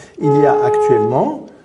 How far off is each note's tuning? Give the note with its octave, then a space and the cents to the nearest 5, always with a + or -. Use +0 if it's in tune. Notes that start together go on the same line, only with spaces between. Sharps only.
G#4 +35